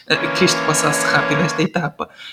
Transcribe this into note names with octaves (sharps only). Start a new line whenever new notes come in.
D3 E3 A#3 C#4 C#5